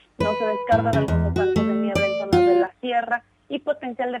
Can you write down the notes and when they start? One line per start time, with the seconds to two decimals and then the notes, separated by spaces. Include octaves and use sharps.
0.20 B4
0.72 A2
0.93 C#3
1.08 E2
1.36 F#4
1.56 A3
1.95 D5
2.33 F4